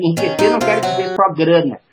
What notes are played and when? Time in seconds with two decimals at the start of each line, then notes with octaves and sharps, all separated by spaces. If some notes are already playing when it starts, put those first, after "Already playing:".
0.17 D#3 C#4
0.39 C3 D#4
0.61 C3 F4
0.83 F#3 F#4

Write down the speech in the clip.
Enriquecer não quer dizer só grana.